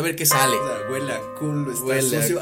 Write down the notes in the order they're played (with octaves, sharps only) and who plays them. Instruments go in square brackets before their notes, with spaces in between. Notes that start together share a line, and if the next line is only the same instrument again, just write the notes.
[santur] C5 D5 D#5